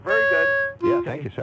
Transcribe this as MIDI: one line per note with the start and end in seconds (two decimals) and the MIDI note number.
0.10 0.68 73
0.83 1.00 65